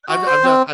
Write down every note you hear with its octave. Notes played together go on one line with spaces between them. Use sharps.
F#4
C5
C4